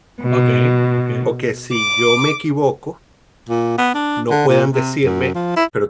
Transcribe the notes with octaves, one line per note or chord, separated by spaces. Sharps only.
B2
D6
A#2
B3
D4
D3
A#2
C3
F#2
F3
E4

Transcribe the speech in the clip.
Ok, ok. o que si yo me equivoco, no puedan decirme, pero